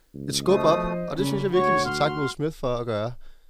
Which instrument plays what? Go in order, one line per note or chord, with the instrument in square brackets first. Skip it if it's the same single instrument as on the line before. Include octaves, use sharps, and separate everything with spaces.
[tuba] C#2
[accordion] B2 A3 D#6 [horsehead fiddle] C5 D#5
[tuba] F3
[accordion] A#2 [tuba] C#3 [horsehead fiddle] C#4 B5
[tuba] D2 [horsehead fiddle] F#4 [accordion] C#5 C#6
[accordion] C6 F6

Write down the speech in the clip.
et skub op. Og det synes jeg virkelig, vi skal takke Will Smith for at gøre.